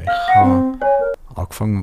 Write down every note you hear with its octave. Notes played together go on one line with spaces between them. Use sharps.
F5 F6
F#5 A#6
C4
C#5 G#5
A#4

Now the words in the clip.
Äh, ich habe angefangen,